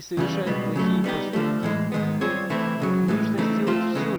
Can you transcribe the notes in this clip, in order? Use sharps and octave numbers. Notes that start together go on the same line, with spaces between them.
E2 C#3 E3 G3
C#2 B2 G3 B3
C#3 F#3 A3
G3 B3 D#4 G4
D3 F3 A3
A2 E3 G#3
G#2 D#3 G#3 B3
G3 C4 F4 G#4 C#5
C3 E3 A3 C4 E4
C#2 C#3 F#3
A2 E3 G#3
C#3 E3 A3 C4 D#4
F3 A3 C4 F4
C#3 E3 G#3 B3